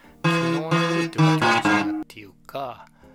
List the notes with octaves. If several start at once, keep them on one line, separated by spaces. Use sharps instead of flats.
E3
E3
D#3
A2
G2